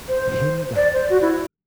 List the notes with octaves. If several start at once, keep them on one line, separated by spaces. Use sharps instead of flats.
C5
D5
C5
F#4
E4